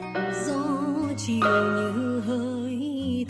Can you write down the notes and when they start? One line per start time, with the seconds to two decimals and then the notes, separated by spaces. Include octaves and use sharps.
0.15 G3 F#4
1.42 F#4 D#5 D#6 F6